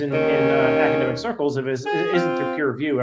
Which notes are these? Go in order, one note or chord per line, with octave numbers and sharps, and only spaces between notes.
D#2 D#3 C#4
G#4
C4 F4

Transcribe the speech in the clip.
in in uh, academic circles if it isn't through peer review,